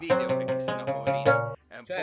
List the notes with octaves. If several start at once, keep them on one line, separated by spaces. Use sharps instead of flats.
F#3 C4
C3
C3
G#3
C#3
C#3
A#2 C#4